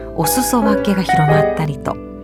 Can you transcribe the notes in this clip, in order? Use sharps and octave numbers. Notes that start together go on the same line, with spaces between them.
B4 G#5
C#4 B4
F#5 A#6
G4 G#4 D#5